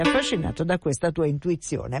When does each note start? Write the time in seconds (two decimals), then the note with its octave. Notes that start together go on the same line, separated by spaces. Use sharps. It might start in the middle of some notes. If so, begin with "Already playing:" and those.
0.05 D4 B4 C#5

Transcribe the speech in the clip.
affascinato da questa tua intuizione.